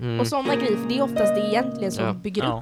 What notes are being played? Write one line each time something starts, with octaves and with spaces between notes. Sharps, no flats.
A#2 C#3 A#3 G#4 A#4
D#5